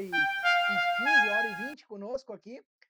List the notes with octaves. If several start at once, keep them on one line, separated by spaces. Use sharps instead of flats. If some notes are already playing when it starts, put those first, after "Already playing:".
G5
F5
F5
G#5